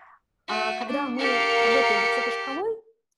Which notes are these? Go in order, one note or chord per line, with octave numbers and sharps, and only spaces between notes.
A3 F#4
D4
G4 A4 A#4 F5 C#7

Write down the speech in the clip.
А когда мы работаем вот с этой шкалой,